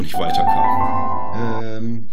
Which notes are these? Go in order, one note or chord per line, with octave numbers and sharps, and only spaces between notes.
F#5
G5
A5
B5
C6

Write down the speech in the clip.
nicht weiterkam. Ähm,